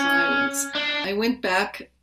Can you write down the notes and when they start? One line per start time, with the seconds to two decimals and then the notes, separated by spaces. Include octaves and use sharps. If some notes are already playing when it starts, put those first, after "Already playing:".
Already playing: C#4
0.75 D4